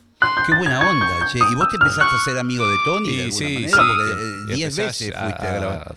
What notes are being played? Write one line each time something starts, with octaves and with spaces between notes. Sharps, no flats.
C6 F#6
G6
A6
G#6
C#6 G#6
G6
G6
D#6
E6
F6
C#6 F#6
D6
F6
D#6 E6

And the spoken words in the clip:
Qué buena onda, che. ¿Y vos te empezaste a ser amigo de Tony de alguna manera? Porque 10 veces fuiste a, grabar.